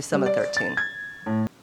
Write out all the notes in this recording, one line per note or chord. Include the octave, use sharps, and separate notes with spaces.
G3
D5
A6
G#6
A2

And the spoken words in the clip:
some of 13.